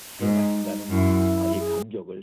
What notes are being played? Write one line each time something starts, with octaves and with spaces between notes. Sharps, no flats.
G#2 D#4
F#2 E4
G#4